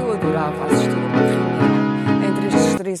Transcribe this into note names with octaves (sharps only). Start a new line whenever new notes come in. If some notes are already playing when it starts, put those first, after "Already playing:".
Already playing: E2 D#3 F#3
E2 D#3 F#3
B2 G#3 C#4 F#4 A4
B2 G#3 C#4 F#4 A4
C#3 G#3 D#4
C#3 G#3 D#4
F#2 D#3 G#3 B3